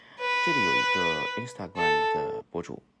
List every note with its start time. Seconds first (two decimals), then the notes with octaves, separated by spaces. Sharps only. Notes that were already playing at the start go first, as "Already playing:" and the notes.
0.20 B4
1.77 A4